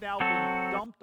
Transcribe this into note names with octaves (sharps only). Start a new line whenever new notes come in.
F#3 C4 F#4 A4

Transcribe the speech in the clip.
now been dumped